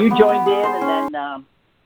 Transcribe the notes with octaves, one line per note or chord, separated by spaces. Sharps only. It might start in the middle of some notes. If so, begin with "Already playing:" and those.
Already playing: G4
B3
B3
G#4
C5
C#4